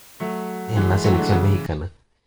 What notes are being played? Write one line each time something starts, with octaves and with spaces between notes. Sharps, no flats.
F#3 A3
E3 G#3
E3 G#3
F#3 A3
E3
D3 F#3
C#3 E3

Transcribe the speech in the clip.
en la selección mexicana.